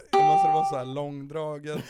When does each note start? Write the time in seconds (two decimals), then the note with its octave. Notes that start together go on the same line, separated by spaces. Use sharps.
0.13 G4